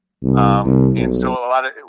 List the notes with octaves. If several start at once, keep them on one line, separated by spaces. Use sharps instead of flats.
C2
C2
B1